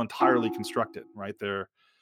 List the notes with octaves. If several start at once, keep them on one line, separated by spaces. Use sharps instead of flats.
C#4 E4 F4 F#5 G#5 A5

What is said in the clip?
entirely constructed, right? They're